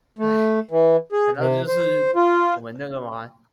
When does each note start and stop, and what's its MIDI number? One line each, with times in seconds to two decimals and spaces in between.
0.19 0.59 57
0.71 0.97 52
1.12 1.30 68
1.37 1.61 48
1.68 2.11 72
2.16 2.54 65